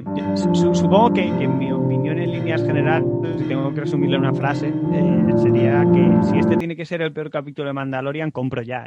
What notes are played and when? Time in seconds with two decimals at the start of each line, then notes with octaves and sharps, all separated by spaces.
0.06 G2
0.24 G2
0.42 F2
0.60 G2
0.78 G2
0.96 G2
1.14 A2
1.32 C3
1.50 C3
1.68 C3
2.22 A#2
2.39 A#2
2.57 D3
2.68 C3
2.79 A#2
2.90 C3
3.29 D#3
3.83 F3
4.01 C3
4.19 D3
4.36 D3
4.55 D#3
4.84 F2
4.91 G2
5.08 A2
5.26 A#2
5.44 A#2
5.73 F2
5.85 G2
5.98 A2
6.16 G2
6.27 A2
6.34 G2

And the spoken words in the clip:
Supongo que, que en mi opinión en líneas generales, si tengo que resumirle una frase, eh, sería que si este tiene que ser el peor capítulo de Mandalorian, compro ya,